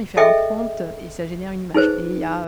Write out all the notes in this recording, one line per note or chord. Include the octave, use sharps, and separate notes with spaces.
G#4 A4 D#5 E5 G5
D#4 G#4 B4 C5